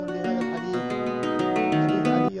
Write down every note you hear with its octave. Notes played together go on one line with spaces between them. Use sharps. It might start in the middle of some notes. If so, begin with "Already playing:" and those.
Already playing: D4
F#4
A#3
F#4
F#4
B2
G#3
B3
D#4
F#3
A3
D#3
D#3
B3